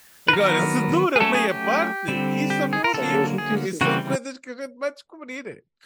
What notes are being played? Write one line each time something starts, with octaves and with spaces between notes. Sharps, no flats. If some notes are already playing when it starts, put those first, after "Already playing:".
B4
D#3 F#3 B3 A#4
G#4
F#3 A3 C#4 A4
G#4
G4
D3 G3 C4
G4
G#4
A#4
D3 F#3 A#3 A4
G#4
C#3 E3 G3 C4 F#4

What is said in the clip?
Agora, se dura meia parte, isso é meu São amigo. Isso são coisas que a gente vai descobrir.